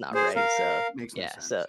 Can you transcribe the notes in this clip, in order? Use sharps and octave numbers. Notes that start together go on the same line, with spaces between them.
G#4 C5
A#4 F5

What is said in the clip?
not Makes right. No so yeah, no so yeah.